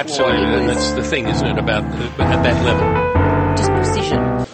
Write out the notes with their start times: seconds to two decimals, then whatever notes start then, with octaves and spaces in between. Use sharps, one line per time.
0.19 C5
0.29 D2 D3 B4
0.53 B4
0.76 C5
1.25 D2 C3 E3
2.20 F#1 E2 C3 E3
2.67 B4
2.81 A4
2.95 B4
3.15 F#1 F#2 D3
3.63 G4
3.75 F#4
3.86 A4
3.99 G4
4.11 C2 B2